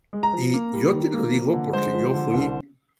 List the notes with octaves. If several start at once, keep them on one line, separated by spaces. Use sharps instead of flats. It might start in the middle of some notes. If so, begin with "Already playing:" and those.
G#3
A#5
F3
A#3
G3
D#3
A#3
F3
D3
G#3 C5
F3
D3
C2